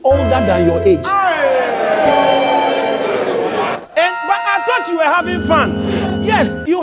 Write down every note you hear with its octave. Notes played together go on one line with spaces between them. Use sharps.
F2 E4 C5
C#4 C#5 G5 A5
F5 A#5 E6 F6
E2 G2 G#3 A#3 C4 F#6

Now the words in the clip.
older than your age. And but I thought you were having fun. Yes, you